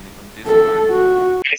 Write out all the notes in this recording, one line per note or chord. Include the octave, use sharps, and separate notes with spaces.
A4
F#4